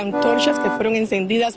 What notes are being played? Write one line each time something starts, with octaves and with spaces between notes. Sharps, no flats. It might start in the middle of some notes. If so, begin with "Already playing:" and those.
B3 D4 B4